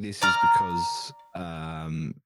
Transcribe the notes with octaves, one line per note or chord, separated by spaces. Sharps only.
D5 A#5 F6